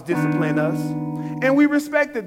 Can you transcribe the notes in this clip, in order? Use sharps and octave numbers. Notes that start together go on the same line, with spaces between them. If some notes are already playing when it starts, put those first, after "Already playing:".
D#3 B3 D4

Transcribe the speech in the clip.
discipline us, and we respected